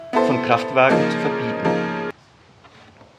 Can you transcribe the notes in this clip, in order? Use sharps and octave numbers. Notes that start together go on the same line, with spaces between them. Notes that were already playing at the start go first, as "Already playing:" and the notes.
Already playing: E4
B3 E4 A4 C5
C#3 F3 A#3 D#4
C#3 F3 A#3 D#4